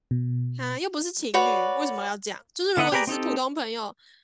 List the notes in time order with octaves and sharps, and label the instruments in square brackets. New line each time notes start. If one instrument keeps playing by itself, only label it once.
[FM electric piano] B2
[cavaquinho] F#4 B4 C#5 D5
[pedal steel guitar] D3 B3 D#5 F#5
G4 G#4 B4 D5 A#5
C4 D#4 G4 A4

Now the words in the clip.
啊，又不是情侣，为什么要这样？就是如果你只是普通朋友，